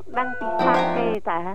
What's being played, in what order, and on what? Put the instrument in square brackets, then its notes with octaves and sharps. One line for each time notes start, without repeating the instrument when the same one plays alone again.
[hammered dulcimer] B4 F5
F3 A3
[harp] F3 [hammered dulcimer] B3 D4 [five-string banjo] C4 E4 G5
[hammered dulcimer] D#3 C4 D5 [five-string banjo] G4 G#5 A#5 [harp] C5
[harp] C#4 F4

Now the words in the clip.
ដឹងពីសាសគេតា